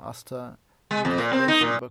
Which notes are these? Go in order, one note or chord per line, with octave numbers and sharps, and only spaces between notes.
G#3
F2
A#2
C4
D#4
A#2